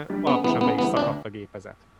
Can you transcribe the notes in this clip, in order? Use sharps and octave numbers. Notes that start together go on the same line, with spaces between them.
G3 D4
C#3 B3
E3 G3 B3
C#3 B3
E3 G3 B3
D2 D4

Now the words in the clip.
alaposan be is szakadt a gépezet.